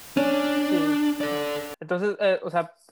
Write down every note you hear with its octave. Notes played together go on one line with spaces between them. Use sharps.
C#4 D4
A4 D5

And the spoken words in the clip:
Sí, entonces, eh, o sea,